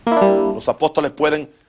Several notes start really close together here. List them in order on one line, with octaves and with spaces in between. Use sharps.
A#3 E4 D4 G3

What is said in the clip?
Los apóstoles pueden